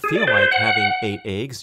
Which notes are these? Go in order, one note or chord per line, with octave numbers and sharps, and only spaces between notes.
G#4
D5
C5
C5
F#5